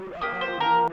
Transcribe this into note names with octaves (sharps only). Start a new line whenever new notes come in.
A#3 G4 D#6
C5
A#4